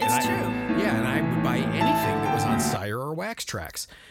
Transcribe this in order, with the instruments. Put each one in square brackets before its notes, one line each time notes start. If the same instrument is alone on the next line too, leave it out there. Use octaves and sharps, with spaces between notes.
[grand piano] B3 A5
A1
B3
A2
A1
E3
A2
A1
E4 A5
D3
D3 G5
D2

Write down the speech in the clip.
It's and I, true. Yeah, and I would buy anything that was on Sire or Wax Trax.